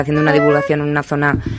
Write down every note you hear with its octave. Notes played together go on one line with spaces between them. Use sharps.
D5
C#4
E5
C#5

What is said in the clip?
haciendo una divulgación en una zona